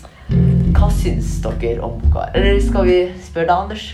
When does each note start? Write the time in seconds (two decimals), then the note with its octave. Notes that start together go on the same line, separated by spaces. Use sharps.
0.29 D2 C3 F3
0.64 F#1 E2
2.35 G#1 A#3 C4